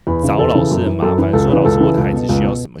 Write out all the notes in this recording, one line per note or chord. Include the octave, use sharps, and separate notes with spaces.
E2 B5
C#3 E3
E2 A4
C#3 E3
F#2
E3
F#2 A4
E3 B4
C#2 A4
C#3 E3 B4
C#2 A4
C#3 E3
C#2
B2
C#2
B2